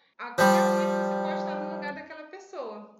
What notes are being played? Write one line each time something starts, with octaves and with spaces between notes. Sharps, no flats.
F3 G3